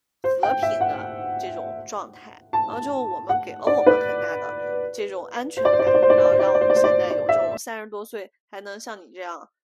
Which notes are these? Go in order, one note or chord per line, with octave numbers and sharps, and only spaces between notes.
C5
G5
E5
F#5
A5
F#5
D5
B4
C5
D5
C5
D5
C5
D5
C5
D5
C5
D5
C5
D5
C5
D5
C5
D5
C5
D5
C5
D5
E5